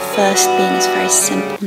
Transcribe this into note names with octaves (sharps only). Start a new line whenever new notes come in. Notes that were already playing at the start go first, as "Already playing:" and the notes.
Already playing: G2 D3 F#3 C#4
B4
B4
G2 E3 G3 B3 F#4
D2 C#3 G3